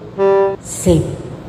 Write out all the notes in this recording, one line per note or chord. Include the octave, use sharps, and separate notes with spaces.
G3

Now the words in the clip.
Same